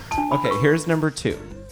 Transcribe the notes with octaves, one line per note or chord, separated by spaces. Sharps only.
A5
D4
B5
B4
C#6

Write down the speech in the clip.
Okay, here's number two.